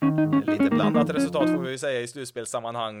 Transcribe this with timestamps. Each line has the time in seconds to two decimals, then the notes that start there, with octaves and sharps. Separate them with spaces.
0.02 D#3 C#4
0.18 D#4
0.25 G#2
0.33 C#4
0.48 G#2 D#4
0.60 C#4
0.71 D#3 A#3
0.83 G#3
0.94 F2 A#3
1.17 F2 C#4
1.40 F3 D#4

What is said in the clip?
lite blandat resultat får vi ju säga i slutspelssammanhang.